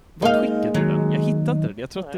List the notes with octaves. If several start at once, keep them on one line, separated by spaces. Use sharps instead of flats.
G#3 A#3 D#4 F5
D#3 F#3